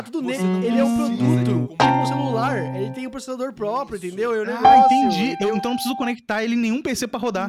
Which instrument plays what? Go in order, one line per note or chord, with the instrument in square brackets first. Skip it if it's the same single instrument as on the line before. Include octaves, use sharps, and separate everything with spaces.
[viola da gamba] F#3
A#3
B2
[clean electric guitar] C3 [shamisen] C4 C#4 F4 [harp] C5 A#5 [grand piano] G5 A5
[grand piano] G5